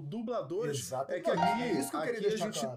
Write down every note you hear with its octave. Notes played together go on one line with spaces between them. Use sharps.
F5 G5 A#5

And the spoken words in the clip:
Dubladores. Exato. É que aqui, é isso que eu aqui a gente claro.